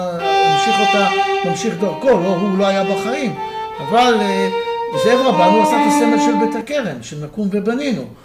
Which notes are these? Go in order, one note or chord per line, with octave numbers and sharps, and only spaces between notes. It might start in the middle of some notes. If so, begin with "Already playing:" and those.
G4
D#4
F4
G4
A4
A#4
A#4
C5
D#4
D4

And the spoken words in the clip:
המשיך אותה, ממשיך דרכו, לא, הוא לא היה בחיים. אבל אה, זאב רבן, הוא עשה את הסמל של בית הכרם, של נקום ובנינו.